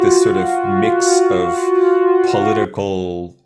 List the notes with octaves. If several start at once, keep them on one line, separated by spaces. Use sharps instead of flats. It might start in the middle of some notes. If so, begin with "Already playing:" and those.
Already playing: F4 F#4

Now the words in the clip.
this sort of mix of political